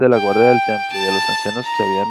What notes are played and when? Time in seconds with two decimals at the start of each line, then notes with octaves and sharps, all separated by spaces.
0.14 G5
0.92 A5
1.63 A#5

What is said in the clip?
de la guardia del templo y a los ancianos que habían